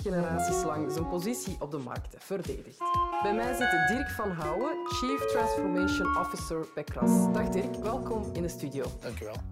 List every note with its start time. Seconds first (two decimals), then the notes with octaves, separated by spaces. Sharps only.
0.12 F3
0.25 F2
0.37 F5
0.49 F#4
0.69 G#2
0.87 F#4
1.01 C#4
2.81 F4 C6
3.12 F4 G#5
3.36 C#5
3.61 F#5 G#6
4.45 F4
4.61 B5
4.86 D#6
5.09 A4
5.21 C#5
5.37 A5
5.58 D4
5.78 F6
6.05 C#6
7.00 B2 F#3 A3 A#3 D5 A5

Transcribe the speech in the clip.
generaties lang zijn positie op de markt verdedigt. Bij mij zit Dirk van Houwen, Chief Transformation Officer bij Kras. Dag Dirk, welkom in de studio. Dankjewel.